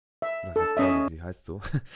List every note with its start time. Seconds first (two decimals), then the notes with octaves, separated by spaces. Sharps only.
0.22 E5
0.56 A4
0.77 C#4 D#5 E5